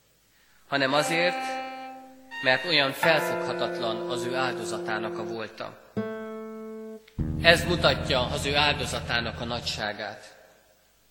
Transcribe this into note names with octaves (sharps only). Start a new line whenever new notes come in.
C4
A#5
F3 B4 E5 F5 A5
A3
F1 D#2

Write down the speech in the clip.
hanem azért, mert olyan felfoghatatlan az ő áldozatának a volta. Ez mutatja az ő áldozatának a nagyságát.